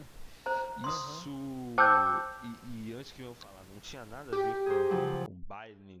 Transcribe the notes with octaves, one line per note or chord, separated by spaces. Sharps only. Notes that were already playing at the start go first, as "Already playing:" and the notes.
C5 A#5
C6 D#6
C5 G5 A5 D6 E6 G6
G4
G#4 A#4 C5
C#3 F3 F#3